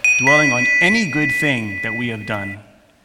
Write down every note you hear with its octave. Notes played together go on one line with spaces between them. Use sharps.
D#7
B6